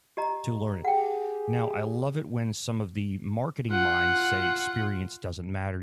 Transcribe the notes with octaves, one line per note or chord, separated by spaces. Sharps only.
G4 D#5 A#5
G4 G#4 F#5 G5
F4 F#5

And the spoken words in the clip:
to learn it. Now, I love it when some of the marketing minds say experience doesn't matter.